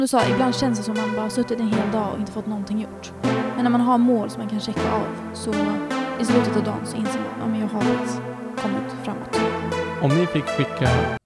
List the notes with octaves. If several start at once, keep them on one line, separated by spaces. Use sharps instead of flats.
B2 G3 B4
B4
F2 C3 G3
B2 A3 C4
F2 E3 A3
D4
C4
A2 E3 A3 B3
C4
B2 A3 B3
C4
F2 E3 A3 A4
B4
D5
E5
E2 B2 A3 G5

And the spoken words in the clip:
du sa, ibland känns det som att man bara har suttit en hel dag och inte fått någonting gjort. Men när man har mål som man kan checka av så i slutet av dagen så inser man att ja, men jag har faktiskt kommit framåt. Om ni fick skicka